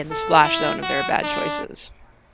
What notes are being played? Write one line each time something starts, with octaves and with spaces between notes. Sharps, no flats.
A4
E4
F#4
D4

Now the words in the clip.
in the splash zone of their bad choices